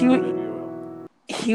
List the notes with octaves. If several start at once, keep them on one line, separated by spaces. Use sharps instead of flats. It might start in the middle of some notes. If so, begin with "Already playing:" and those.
Already playing: B1 B2 E3 F#3 D#4 E4
F#3 F#4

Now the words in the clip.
He- with baby oil. he